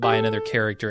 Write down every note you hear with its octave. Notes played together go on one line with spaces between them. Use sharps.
G4
A4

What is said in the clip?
by another character